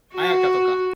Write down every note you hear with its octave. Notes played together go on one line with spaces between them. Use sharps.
F#4